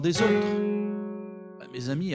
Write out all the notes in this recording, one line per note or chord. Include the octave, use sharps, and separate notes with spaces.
F#3 G#3